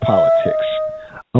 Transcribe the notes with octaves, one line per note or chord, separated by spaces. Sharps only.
E5
D#5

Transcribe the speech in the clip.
politics. I